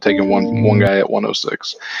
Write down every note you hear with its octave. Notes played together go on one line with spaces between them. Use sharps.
D4
A#3
A2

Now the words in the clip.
taking one one guy at 106.